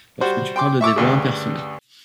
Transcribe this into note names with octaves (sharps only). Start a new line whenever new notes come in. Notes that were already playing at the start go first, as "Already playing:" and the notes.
G3 F#4 C5
G5 C6 D6
E5 C#6 D6 E6
D2 G2 C#3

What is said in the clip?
lorsque tu parles de développement personnel.